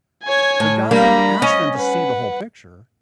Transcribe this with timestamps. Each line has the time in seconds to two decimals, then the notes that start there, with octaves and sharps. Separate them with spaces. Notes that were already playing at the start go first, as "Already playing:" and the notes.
0.23 C#5 G#5
0.60 A2
0.91 G3 A#3 D4 A#5 B5
1.42 C#4 D#5
1.78 B4 F#5